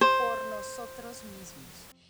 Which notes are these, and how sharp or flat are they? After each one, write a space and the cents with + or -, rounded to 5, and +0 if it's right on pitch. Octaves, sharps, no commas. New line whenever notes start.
C5 +5